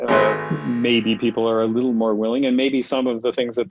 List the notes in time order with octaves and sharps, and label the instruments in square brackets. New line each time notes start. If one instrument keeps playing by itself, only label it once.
[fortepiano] G#1 G#3 A3 B4 C6